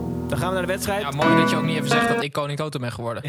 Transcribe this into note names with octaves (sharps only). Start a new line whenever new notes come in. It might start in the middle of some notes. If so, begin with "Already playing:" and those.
Already playing: E2 B2 F#3 A#3
B2 E3 G#3 C#4 E4
A#3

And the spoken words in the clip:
Dan gaan we naar de wedstrijd. Ja, mooi dat je ook niet even zegt dat ik koning toto ben geworden.